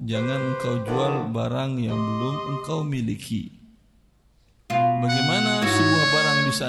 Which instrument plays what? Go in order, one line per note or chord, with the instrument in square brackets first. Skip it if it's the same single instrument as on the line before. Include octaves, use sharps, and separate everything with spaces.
[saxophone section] G4 B4 C5
D3 D#3 F3 F#4 B4
[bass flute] G4 [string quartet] D#5 C6
[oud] B2 F4
[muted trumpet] F#5
[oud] G#2 E3 F#4 [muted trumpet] C#5
[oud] D2